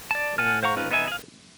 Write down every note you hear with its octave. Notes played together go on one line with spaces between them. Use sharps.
D5 A5
F#5 G#5 A5 F6
C5 F5 F#5 A#5 C#6
C#4 D#4 F4 B4
B3 D#4 D#5 E5 G#5
G#4 F5